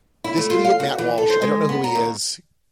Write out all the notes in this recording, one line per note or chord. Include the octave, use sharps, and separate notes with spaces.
E4
A3
F4
F5
F#4
E3
A4
C5
G#3
B3
A#5
D#2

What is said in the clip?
This idiot, Matt Walsh, I don't know who he is.